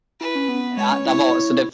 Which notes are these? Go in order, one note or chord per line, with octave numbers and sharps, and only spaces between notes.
E4 B4
C#4
B3
G#3 C#5
C#4
E4 C#5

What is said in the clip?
Ja, där var, så det